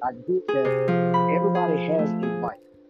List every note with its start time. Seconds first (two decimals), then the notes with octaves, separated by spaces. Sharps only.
0.48 G#4
0.65 C3
0.88 F3
1.14 B5
1.55 G#4
1.99 A3
2.23 G#4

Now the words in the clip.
I get that everybody has a vice.